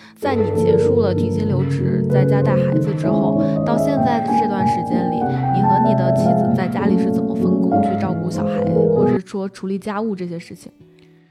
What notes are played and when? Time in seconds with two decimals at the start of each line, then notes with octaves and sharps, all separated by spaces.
0.22 G2 A4
0.38 A4
0.53 D3 F3 A#3 A4
0.69 A#4
0.85 G2
1.16 D3 F3 A#3
1.47 C#3
1.79 F#3 A3
2.10 C#3 B4
2.41 F#3 A3 C5
2.72 D#3
3.04 G#3 C#4 E4
3.35 D#3 C#5
3.56 D#5
3.66 G#3 C#4 E4
3.76 E5
3.97 A#2 G5
4.28 G3 A#3 D4 G#5
4.59 A#2 G#5
4.91 G3 A#3 D4
5.01 G5
5.21 C3 F#5
5.43 G5
5.53 F3 G#3
5.63 A5
5.84 C3 E5
6.05 E5
6.15 F3 G#3
6.26 F5
6.47 A#2
6.77 F#3 A3 C#4
7.09 A#2
7.40 F#3 A3 C#4
7.72 G#2 F5
8.03 E3 G#3
8.34 G#2 C5
8.54 B4
8.64 E3
8.70 G#3
8.75 A#4
8.96 B2 G#4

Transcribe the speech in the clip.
在你结束了停薪留职，在家带孩子之后，到现在的这段时间里，你和你的妻子在家里是怎么分工去照顾小孩，或者是说处理家务这些事情？